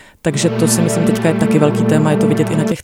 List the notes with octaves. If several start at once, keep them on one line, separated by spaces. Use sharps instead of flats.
A#2 G3 A3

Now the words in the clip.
Takže to si myslím teďka je taky velký téma, je to vidět i na těch